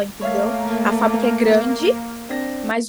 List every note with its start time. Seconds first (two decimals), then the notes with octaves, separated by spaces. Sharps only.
0.21 A3 A#3 C#5 E5 F5
2.29 C4 D4 A#6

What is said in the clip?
entendeu? A fábrica é grande, mas